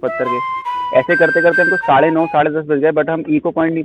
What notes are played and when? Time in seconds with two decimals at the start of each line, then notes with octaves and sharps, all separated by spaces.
0.06 E5
0.25 C6
0.65 B5
1.09 G6
1.52 G6
1.82 A#5
2.18 G#5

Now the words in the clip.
पत्थर के। ऐसे करते करते हमको साढ़े नौ, साढ़े दस बज गए, बट हम इको पॉइंट नहीं